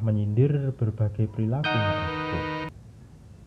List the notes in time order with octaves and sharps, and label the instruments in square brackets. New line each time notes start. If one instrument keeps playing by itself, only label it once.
[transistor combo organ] D#3 [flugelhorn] D#4 [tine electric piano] F#5 D#6 G6
[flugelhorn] B4